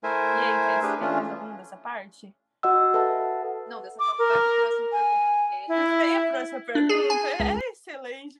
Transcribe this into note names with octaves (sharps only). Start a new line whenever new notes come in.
A3 E4 A#4 C5 E5 G#5
D4 G4 G#4 B4
E3 A3 C#4 D4 F4
F#4 D#5 F#5 E6
A4 B4 E5 F#5 A5
D6
A#4
G#5
E4
D4
G#4
G#5
C#2